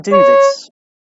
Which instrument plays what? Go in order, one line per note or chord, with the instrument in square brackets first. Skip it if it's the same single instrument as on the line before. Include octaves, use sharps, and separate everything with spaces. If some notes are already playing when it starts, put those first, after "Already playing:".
[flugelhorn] C#5